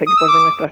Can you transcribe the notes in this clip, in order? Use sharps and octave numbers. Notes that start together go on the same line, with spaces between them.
D#6
E6
D6